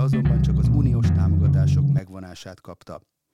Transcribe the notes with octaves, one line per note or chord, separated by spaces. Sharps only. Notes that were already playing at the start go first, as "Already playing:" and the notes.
Already playing: C#3
A3
C2 D#3 F#3
A#2
F2 D#3 F#3
C#3